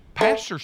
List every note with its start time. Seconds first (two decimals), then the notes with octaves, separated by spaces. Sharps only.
0.21 A3